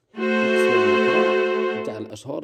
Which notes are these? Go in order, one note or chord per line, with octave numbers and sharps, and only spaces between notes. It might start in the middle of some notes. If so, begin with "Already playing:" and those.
A3 F#4 C5